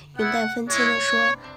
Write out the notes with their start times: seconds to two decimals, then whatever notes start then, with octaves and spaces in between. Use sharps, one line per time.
0.16 B3 E4 F#5
0.68 G#3 E4 C#5